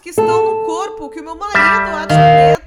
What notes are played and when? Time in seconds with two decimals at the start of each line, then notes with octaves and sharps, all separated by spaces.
0.18 A4
1.55 G3 E5 A5
2.09 D#3 F5